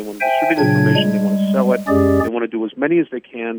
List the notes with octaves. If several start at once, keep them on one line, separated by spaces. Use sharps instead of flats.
C5 E5 G5 G#5
A#2 C#3 F#3 D4 G#6
G3 G#3
F#2 G#3 C#4 G4 G#4 D5